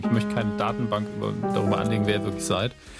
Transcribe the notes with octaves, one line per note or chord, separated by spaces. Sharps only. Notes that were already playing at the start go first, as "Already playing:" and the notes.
G#3 G#4
G3 G4
E3 E4